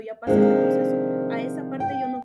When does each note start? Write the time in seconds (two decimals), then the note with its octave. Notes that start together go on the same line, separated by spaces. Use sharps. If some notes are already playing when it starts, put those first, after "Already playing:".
0.27 C3 D#3 F3 G#3 A#3 D4
1.80 G5